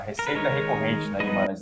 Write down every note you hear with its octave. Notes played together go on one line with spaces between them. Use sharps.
A#4
B4
D#3 G#3 D#4 A#4 C#5
F3 B3 D#4 B4 D#5